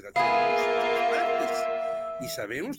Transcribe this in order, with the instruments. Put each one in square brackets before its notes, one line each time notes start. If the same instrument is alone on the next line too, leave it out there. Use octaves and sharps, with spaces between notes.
[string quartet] A#3 F4 [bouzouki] B3 G#4 [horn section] E5 [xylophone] F5